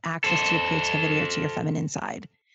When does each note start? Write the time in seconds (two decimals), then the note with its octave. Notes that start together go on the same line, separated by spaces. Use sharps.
0.24 A4 C5